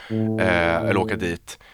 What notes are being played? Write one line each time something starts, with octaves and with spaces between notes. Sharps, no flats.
A2
A2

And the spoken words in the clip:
eh, eller åka dit.